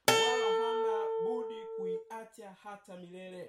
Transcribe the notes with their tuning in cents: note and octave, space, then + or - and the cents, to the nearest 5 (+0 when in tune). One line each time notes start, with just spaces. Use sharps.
A4 +30